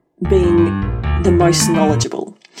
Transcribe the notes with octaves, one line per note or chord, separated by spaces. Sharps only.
D2
G2
G2
A#1
D2
F2
D#3
A3
G3
A#2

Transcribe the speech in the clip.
being the most knowledgeable.